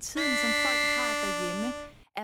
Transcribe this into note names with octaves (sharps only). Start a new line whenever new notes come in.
D4 B6 C7